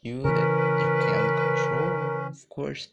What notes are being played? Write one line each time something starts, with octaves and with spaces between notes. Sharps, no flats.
C#3 E3 C#4 A#4 B4